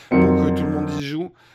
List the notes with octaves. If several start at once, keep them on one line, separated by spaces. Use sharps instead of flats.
F2 D#3 F#3 C4 C#7